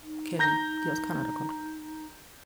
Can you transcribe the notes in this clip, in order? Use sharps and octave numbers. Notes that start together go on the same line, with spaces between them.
D#4
A#5 G6 A#6